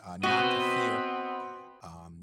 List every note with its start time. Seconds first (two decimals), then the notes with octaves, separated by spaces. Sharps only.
0.23 B3 C4 F#4 B4 D#5